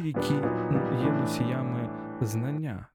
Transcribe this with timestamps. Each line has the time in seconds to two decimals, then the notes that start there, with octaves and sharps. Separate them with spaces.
0.14 A#2 G3 B3 D4
0.43 A#2 F#3 B3 D#4
0.73 A#2 G3 B3 D#4
1.01 A2 E3 A3 D4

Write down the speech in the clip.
які є носіями знання.